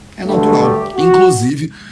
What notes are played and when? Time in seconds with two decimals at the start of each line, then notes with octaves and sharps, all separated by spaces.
0.25 G2 D3 F#3 A3
0.60 G4
0.95 F#4